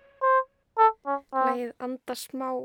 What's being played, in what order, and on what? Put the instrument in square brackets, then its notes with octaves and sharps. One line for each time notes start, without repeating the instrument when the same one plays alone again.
[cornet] C5
A4
C#4
C4